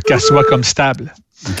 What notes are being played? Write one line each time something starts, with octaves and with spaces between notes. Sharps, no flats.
A4
F#4
A4